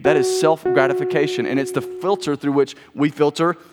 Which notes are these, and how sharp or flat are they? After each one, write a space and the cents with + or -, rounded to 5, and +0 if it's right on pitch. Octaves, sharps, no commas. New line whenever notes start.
F#4 +10
F#4 -20